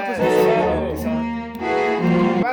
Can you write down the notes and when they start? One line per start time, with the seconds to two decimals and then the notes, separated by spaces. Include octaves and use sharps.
0.17 D#3 F#3 D#4 F#4 A4 B4
0.64 D#2
1.04 A#3
1.58 A#3 E4 F#4 G#4 A4 B4
2.00 F3 G3 A#3 F4 F#4 C5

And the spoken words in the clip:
No, pues ya se va a ver que el- son. El, Ahí va